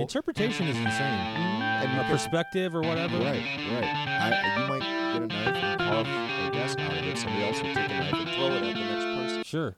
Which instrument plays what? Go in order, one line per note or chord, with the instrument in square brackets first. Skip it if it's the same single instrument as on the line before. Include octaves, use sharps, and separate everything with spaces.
[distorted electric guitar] D3
D3
C#3
A#2
[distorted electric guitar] A2 [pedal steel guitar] G5
[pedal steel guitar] A5
G5
G5
[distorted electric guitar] A#2
C#3
A#2
A2
A#2
C#3
D3
A#2
[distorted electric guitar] D3 [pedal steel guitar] A5
[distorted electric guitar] D3
[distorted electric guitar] C#3 [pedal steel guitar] G5
[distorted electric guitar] F3
[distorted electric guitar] G3 [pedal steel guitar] G5
[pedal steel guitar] A#5
D5
D5
[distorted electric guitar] G3 [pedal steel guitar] E4
[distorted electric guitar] F3
[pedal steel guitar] G4
[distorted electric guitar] F3
[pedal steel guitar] G4
[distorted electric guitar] E3 [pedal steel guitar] F4
[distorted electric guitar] D3 [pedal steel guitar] E4
[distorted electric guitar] C#3 [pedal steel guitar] F4
[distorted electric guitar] A#2
[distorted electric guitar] C#3 [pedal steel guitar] G4
[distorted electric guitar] C#3
D3
D3
C#3
A#2
[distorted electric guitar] A2 [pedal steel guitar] A4
[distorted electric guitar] A#2
C#3
C#3
[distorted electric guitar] D3 [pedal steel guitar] G4
[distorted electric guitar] C#3 [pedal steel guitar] G4
[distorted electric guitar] D3
[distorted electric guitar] E3 [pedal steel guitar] E4
[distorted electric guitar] E3 [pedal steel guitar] F4
[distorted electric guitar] F3
G3
A3
[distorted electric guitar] A3 [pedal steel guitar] F4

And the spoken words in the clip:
interpretation is insane, Mhm, and you or can, perspective or whatever. Right, right. I You might get a knife and carve a desk out of it. Somebody else will take a knife and throw it at the next person. Sure.